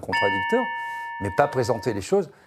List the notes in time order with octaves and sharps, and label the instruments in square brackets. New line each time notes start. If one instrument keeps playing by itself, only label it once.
[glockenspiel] A#5 A6 C#7 F7 F#7